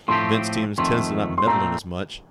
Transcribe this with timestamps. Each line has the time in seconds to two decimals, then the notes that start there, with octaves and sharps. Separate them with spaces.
0.08 A2 F3 A3 C4 G4 C6
0.78 F2 D#3 A3 C6
1.38 C6
1.47 A#2 A3 C4 A#5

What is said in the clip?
Vince teams tends to not meddle in as much.